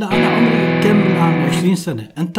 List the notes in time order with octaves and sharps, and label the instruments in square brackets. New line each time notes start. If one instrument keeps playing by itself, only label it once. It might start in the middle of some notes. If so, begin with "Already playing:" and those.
[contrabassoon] B2 [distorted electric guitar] E3 F#3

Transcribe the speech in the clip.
لا أنا عمري كم الآن؟ 20 سنة. أنت